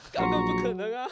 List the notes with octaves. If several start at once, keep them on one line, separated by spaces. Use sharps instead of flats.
A#1 F#3 F#4 F#5 A#5 C#6